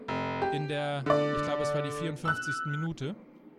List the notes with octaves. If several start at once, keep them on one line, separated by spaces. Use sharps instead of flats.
F1
G4
D3 D5
E6 F#6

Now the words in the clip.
in der, ich glaube, es war die 54. Minute.